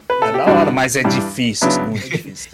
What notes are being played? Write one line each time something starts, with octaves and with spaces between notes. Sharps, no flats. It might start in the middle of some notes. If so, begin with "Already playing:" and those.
B4
A4
G4
G2 E3 G3 D4 F#4
G2 E3 G3 D4
C#3 F#3 B3 D4 E4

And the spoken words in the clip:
É da hora, mas é difícil, muito difícil.